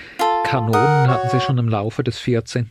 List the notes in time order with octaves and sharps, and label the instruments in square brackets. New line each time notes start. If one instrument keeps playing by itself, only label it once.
[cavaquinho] F4 A4
[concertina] A#4 F#5 [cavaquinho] D#6
[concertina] F#4 C#5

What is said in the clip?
Kanonen hatten sich schon im Laufe des 14.